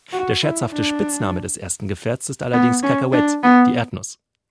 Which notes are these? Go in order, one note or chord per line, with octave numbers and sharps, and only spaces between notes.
F#4
E4
D4
B3
C#4
D4
B3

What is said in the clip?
Der scherzhafte Spitzname des ersten Gefährts ist allerdings Cacahuète, die Erdnuss.